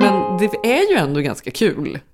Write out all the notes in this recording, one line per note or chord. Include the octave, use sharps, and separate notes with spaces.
G#4 C5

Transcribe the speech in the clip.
men det är ju ändå ganska kul,